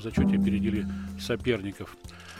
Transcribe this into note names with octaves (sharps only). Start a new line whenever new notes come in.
E2 G3